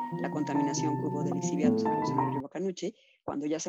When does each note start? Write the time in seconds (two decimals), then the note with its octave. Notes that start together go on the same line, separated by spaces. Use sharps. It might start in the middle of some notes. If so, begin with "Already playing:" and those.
Already playing: A#5
0.11 F3
0.33 C#3
0.55 D#3 A5
0.77 C3
0.98 F#3
1.21 F3
1.42 F3
1.63 A2
1.85 D#3 A5
2.02 B5
2.07 C3
2.18 A#5